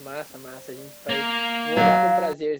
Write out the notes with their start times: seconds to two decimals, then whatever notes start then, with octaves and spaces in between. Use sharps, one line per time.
1.09 A#3
1.77 F#3 F5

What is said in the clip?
massa, massa. A gente vai vou olhar com prazer,